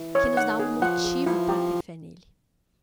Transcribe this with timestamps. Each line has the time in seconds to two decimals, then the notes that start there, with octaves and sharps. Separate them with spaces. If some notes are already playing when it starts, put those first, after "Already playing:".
Already playing: E3
0.15 C#5
0.37 D#3 F#5
0.59 G#4
0.82 F3 F#5
1.04 G#4
1.26 F3 E4
1.49 G4